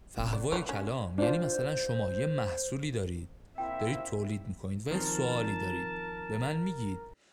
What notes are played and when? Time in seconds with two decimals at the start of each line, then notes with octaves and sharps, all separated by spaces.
0.18 F1 C#4
0.33 D5
0.52 E3 G#3 A3 C#5
0.69 C#4
1.18 D4 F4 C5
3.58 A#3 C4 E4 E5 G5
4.91 D#3 F3 C4 A#4 A5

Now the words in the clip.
فهوای کلام یعنی مثلا شما یه محصولی دارید دارید تولید می‌کنید و یه سوالی دارید. به من میگید.